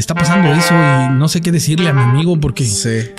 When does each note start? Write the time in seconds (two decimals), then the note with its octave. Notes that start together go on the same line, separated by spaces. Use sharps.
0.16 F3
0.30 F3
0.44 D#3
0.57 F3
1.78 G3
1.96 G#3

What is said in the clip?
está pasando eso y no sé qué decirle a mi amigo porque Sí.